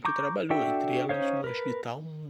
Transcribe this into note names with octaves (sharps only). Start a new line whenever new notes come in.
A#5 C#6 D6 G6
D4 F#4 A4 E5 G5
C#4 D#4 C5 C#5 F5
A#4 B4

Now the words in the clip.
que trabalhou, entre elas no hospital